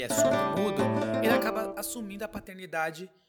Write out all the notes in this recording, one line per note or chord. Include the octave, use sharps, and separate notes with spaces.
A2 E4
D4
C4
G3 D4
G3
A2 C4
D4
A2
C4
G3 D4
C4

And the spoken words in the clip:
é surdo e mudo, ele acaba assumindo a paternidade